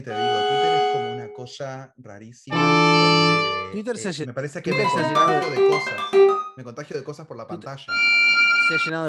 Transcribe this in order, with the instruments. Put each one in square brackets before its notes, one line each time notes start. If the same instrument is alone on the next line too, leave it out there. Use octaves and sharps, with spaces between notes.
[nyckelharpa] G#4 F#5
[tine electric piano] E3 D4 F4 [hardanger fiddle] A4 [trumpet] D5
[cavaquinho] C5
B5
D#4
D6
F#4
C6
G4
C6
C5
D6
G4
D#6
[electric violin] F6 D7